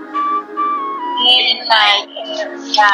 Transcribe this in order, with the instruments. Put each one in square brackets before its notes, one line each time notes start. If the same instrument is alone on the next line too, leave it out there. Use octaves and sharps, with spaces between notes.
[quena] D6
D6
C#6
B5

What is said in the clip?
in my career